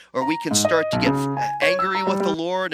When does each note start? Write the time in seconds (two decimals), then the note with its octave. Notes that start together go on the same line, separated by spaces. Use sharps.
0.21 A#5
0.51 G#2
0.65 D#5
0.93 B1
1.06 C#3
1.37 G#5
1.62 C#5
1.79 E6
1.95 A#5
2.07 G3
2.20 G3